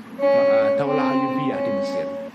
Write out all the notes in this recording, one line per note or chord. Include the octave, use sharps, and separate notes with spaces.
C#4
C4
C#4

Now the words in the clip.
uh, Daulah Ayubiyah di Mesir